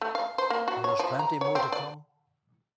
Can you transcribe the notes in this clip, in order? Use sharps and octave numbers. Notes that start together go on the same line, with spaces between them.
A3
F5
C5
A#3
F#4
C#5
F3
A#5
C#5
C4
D5